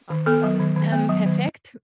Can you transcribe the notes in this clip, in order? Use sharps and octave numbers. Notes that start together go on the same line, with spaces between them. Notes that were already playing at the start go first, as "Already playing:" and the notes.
D#3
B3 A4
F#3
D#3
D#3
B3
F#3
D#3